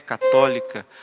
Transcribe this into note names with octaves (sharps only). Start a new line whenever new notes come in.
C5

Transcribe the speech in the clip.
católica,